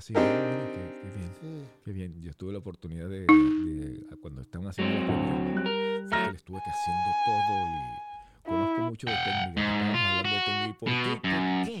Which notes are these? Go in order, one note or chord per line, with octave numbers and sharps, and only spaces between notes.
C4 D4 D#4 G4 G#4 A#4
D#4
F#3 G#3 C4
D2
G3 F#6
A#4
F#3 A3 A#5 F6 A#6
G#5
E4
F#5 G5
G#2
F4
F#4
B2
F#2